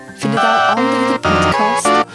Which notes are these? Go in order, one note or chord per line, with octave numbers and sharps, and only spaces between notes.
C#3
D5 E5 F#5 G5
A#3 C4
F2 D#3 F#3 D4 D#5 F6
G#4 B4 C#5
A3 D4 F4 F#4 D5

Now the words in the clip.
finden auch andere den Podcast